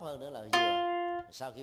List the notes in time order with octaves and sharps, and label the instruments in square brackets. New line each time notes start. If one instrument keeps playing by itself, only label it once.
[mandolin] F4